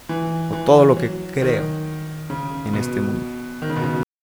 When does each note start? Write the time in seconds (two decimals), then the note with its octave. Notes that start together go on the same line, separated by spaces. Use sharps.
0.09 E3
0.53 E3
0.97 F#3
1.42 D#3
2.30 C#3
2.73 B2
3.62 D#3
3.70 C#3
3.76 B2
3.84 C#3